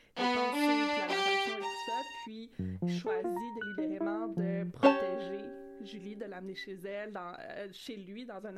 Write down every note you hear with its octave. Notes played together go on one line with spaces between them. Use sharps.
B3
D4
G4
A#5
F#2
F3
A4
F4
A#5
F#6
D#4
E4
F3
C#4 G4 C#5 E5 A5